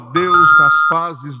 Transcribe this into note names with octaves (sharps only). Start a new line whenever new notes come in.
D#6
F6